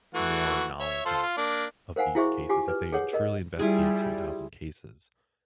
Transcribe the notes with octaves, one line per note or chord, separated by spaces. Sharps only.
E3 A3 F#4
C#5 E5
F4 A4 C5
F4
A#3 D4
A#4 C5 F5 F#5 G#5
E4 F#4 G#4 C5 E5 C#6
F4 G4 G#5 D6
B4
G#4 A4 C#5 F#5
A#4 D#5
G3 E4 F4 G#4